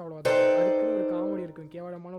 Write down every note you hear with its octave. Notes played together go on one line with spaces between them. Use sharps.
D#4 A4 B4 C5 D5 G5